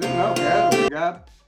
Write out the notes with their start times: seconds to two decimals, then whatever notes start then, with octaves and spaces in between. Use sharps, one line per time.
0.02 E2 C3 F3 F4
0.36 F4
0.71 A3 C4 G4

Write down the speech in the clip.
Eu não, quero, obrigado.